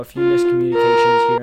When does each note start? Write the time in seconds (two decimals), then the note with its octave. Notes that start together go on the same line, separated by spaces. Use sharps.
0.18 F4
0.73 A#4